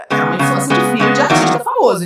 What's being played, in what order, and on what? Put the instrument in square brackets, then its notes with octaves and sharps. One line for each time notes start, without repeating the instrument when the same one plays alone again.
[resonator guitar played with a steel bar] C#3 G#3 B3
C#3 G#3 B3
C#3 G#3 B3
C#3 G#3 B3
E2 D#3 F#3 A#3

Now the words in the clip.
Era uma infância de filho de artista famoso.